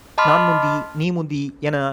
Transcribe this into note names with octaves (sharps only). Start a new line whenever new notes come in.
D#5 A5 B5 C6 D6 F6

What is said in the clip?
நான் முந்தி நீ முந்தி என